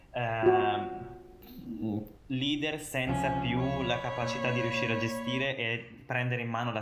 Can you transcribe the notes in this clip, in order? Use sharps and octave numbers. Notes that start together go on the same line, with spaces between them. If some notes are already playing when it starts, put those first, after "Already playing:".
F4 F#4
C#2 C3 F3 C#4
C#5 B5
A#2